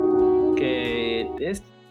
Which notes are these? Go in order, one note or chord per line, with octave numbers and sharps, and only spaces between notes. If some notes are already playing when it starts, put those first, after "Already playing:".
Already playing: D#4 F#4 G4
F#4
D#4